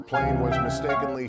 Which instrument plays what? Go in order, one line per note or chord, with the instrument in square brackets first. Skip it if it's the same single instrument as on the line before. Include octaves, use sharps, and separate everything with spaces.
[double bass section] C#2 C3 E3 [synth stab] F5 G#5
[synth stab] E5 G5
C#5 F5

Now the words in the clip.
plane was mistakenly